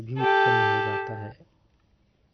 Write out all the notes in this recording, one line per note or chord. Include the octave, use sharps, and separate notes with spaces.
G4 A4